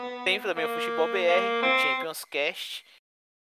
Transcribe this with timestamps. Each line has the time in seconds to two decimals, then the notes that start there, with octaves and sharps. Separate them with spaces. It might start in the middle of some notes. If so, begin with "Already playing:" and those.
Already playing: B3
0.57 A#3
1.28 A#3
1.62 C4